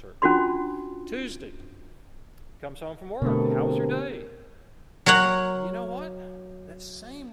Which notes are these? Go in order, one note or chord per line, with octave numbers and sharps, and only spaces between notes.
C#4 D4 F4 F#4 D5 C6
B2 D3 A3 C4 G4 A#4
F#3 A#4 C#5 F#5